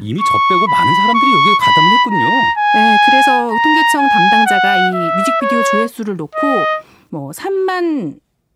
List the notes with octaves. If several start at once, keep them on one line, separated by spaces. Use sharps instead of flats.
C#6
B5
C#6
B5
A#5
G#5
A#5
G#5
F#5
E5
C#5
D#5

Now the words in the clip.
이미 저 빼고 많은 사람들이 여기에 가담을 했군요. 네, 그래서 통계청 담당자가 이 뮤직비디오 조회수를 놓고 뭐 3만